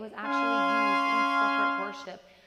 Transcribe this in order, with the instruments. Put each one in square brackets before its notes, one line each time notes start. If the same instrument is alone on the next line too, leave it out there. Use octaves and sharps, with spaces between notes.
[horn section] C#4 F5 G#5 C6